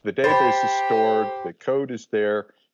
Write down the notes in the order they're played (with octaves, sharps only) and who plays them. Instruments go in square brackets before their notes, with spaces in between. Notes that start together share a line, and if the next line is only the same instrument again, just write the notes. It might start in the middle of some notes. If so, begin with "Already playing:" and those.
[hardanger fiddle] G4 [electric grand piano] C5 [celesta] B5 A6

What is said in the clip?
The database is stored, the code is there,